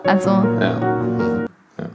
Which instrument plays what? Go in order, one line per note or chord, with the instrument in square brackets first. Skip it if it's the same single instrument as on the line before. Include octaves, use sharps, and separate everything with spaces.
[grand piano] F#3 [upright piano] C#5
[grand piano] A#2
[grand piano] A#2 [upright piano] A#4
[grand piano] C#4
[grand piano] F#3 [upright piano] F#4
[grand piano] A#2
[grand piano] A#2 [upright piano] A#4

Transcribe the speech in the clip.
Also Ja. Mhm.